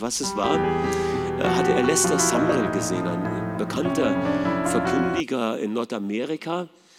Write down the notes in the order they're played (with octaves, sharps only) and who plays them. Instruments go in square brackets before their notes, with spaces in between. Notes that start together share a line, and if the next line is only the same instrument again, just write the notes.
[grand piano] G3
G4
E2
G#4
E2 G4
B2
F3 F#4
F#4
G4
F3
F#4
F3 F4
E4
A#2 D#4
D#4
A2
F3
A2
A2
C3 C#4
C#4
F2
D4
F2 E4
F4
F2
F#4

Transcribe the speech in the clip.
was es war, äh, hatte er Lester Sumrall gesehen, ein bekannter Verkündiger in Nordamerika.